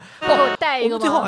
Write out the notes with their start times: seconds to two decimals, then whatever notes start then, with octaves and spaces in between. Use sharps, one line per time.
0.22 G#2 D#3 F#3 A3 D#4 F#4